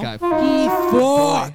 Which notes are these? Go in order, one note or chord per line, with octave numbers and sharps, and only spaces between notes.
F4
D#4
F#4
F4